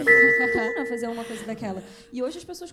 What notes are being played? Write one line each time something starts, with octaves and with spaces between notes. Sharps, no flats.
A#4 A6 B6